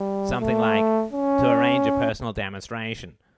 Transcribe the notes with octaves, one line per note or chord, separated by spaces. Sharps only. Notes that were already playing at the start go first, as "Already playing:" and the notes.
Already playing: G3
A3
C#4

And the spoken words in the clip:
Something like, to arrange a personal demonstration,